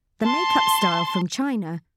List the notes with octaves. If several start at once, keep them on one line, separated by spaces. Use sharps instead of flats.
A5 C6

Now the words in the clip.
the makeup style from China,